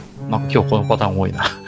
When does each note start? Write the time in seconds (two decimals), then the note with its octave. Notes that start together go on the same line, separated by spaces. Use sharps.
0.17 C#3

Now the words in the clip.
なんか今日このパターン多いな。